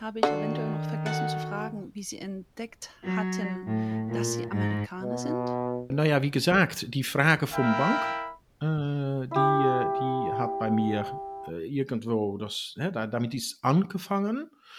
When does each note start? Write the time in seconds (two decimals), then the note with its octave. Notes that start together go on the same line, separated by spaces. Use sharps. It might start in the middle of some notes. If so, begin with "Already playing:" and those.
0.23 D3 D#3 F4 F#4
1.06 F#4 A4 F#5
3.05 F#3
3.66 A2
4.08 A#2
4.50 G#2
5.01 B2
7.52 E4 A#4 E5 F5 G5 B5
9.31 E4 G4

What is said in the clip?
Habe ich eventuell noch vergessen zu fragen, wie Sie entdeckt hatten, dass Sie Amerikaner sind? Naja, wie gesagt, die Frage vom Bank, äh, die, äh, die hat bei mir äh, irgendwo, das, ja, damit ist angefangen.